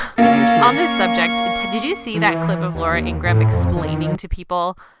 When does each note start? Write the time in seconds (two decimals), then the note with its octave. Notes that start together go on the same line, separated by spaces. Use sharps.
0.18 A#3 C#4 A4
0.63 C#6
2.14 E3
2.75 D#2
3.25 A2
3.52 F2
3.76 D#3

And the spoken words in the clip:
YouTube. on this subject, t- did you see that clip of Laura Ingraham explaining to people